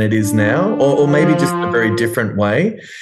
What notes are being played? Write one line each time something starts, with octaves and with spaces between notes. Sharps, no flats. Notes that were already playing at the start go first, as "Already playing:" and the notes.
D4
F3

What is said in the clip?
it is now, or, or maybe mm. just a very different way.